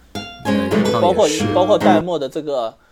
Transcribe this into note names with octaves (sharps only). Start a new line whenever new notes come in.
F5
G#3 C#4 C5 G#5
A#2 D3 E3 F#3 G#3 A3
A4 B4
G#2 A#3
A#2 D#3 G#3 C4 F#5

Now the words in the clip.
呃，就是包括包括戴墨的这个。